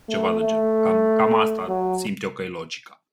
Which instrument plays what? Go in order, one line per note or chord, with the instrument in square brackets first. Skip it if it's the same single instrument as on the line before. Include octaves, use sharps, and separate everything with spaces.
[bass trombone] A3
A3
F#3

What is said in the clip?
Ceva de genul. Cam, cam asta simt eu că e logica.